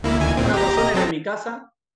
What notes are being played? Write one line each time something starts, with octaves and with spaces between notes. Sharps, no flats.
D2 A#3 E4
D2 D#3 G#5
A#2 C4
G4 A#5
D#5 A#5
F#3 C4 A4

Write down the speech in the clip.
Una persona era en mi casa,